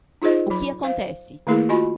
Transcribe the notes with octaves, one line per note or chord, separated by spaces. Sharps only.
D#4 F4 G#4 C5 D#5
F#3 B5
C5 F5
D#3 A3 A#3 E4 G#4 A#4
F4 F#4 D#5 G#5 B5